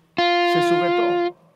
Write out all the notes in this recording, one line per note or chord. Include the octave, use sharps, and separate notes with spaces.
F4